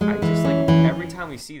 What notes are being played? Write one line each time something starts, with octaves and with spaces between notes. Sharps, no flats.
G#3
E3
C#4
E3